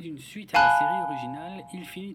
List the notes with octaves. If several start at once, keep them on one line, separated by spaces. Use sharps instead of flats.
F5 G#5 A5 B5 F#6